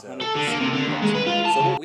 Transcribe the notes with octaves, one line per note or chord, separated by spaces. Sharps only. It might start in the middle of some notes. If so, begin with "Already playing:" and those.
A4
D3
A#3
C3
D3
D#2
G#3
B4
F4
A5
C#3